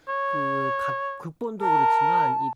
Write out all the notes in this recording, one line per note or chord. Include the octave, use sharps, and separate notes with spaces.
C#5
A#4 A5